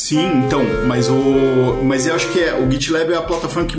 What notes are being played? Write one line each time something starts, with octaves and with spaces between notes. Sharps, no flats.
C4
G#4
F4 A#4 C#5
A4
C4 A4
G#4
F4 A#4 C#5
G4
C4 G4
F#4
F4 A#4 C#5
E4
C4 D#4
E4